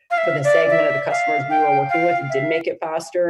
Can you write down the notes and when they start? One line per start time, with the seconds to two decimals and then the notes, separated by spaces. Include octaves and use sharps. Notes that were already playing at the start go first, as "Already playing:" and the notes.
0.11 F5
0.18 E5
0.44 D5
0.70 E5
1.10 F5
1.50 G5
1.90 F5
2.30 E5